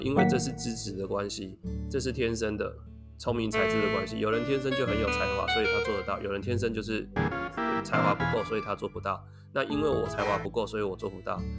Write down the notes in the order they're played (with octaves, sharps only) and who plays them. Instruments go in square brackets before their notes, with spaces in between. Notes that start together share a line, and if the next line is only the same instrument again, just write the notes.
[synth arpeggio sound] D#3 F#3 A#3 F#5 B6
[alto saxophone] A3
D4
C#5
D4
B3
F#5
A#4
C5
[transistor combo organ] E2 A#2 D3 G3 G#4
C#4 F4
A#3 E4 G4
A#2 E3 C4 D4 C5 F5
E2 B2 F5 G#5 B5
D6
[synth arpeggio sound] A3 [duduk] G#4
[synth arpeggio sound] F#2 D#3 C#6
[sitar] E4
[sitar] G#2 B2 C4 [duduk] A4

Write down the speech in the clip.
因为这是资质的关系，这是天生的。聪明才智的关系，有人天生就很有才华，所以他做得到；有人天生就是才华不够，所以他做不到。那因为我才华不够，所以我做不到。